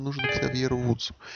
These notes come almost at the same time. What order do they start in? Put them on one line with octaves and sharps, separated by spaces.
G5 G#4 D5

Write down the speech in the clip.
нужно Ксавьеру Вудсу,